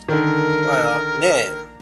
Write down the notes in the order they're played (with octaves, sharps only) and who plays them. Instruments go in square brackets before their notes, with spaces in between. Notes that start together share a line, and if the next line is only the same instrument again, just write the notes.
[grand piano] D3 D#3 [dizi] A#4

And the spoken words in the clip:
まあね、